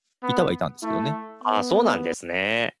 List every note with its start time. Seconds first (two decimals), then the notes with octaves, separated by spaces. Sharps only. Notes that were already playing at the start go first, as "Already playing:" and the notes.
0.22 B3
0.82 A3 E4
1.43 B3